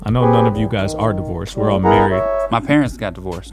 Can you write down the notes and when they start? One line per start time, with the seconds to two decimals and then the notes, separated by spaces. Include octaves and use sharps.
0.21 C4 G4 G#4 B4
0.50 E2
0.76 D#3
1.55 A2 G3
1.85 B3 E4 G#4 A#4 F#5 A#5
2.11 C#5 E5